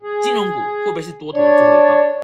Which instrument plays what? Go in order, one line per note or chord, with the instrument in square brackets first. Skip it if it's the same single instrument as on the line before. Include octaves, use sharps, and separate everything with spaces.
[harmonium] G#4
[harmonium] D4 C#5 [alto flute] D5